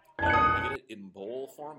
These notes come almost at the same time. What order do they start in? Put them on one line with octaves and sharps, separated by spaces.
G#6 A5 F#6 C#7 D#6